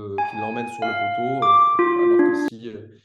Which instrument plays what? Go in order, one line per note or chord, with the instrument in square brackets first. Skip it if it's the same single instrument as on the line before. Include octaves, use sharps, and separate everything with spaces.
[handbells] G#5
F5
D6
F4
D4